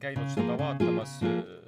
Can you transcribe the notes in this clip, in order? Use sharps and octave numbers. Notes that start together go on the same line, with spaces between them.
C#3
F3 A#3 F4 G#4
C#3
F3 A#3 F4 G#4
C#3
F3 A#3 F4 G#4